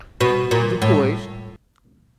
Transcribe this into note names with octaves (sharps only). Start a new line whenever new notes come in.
B2
A#2
A2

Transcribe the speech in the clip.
Depois,